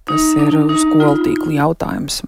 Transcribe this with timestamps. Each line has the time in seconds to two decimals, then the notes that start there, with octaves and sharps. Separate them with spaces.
0.08 D#4
0.39 D4
0.69 D#4
1.00 F4